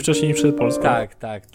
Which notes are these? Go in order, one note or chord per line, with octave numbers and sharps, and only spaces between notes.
D4 A#4
D4
D5
D4 C5
C5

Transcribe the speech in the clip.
wcześniej niż przed Polską. Tak, tak.